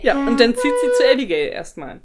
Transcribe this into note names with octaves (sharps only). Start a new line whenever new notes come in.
C#4
B4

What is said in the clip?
ja, und dann zieht sie zu Abigail erstmal.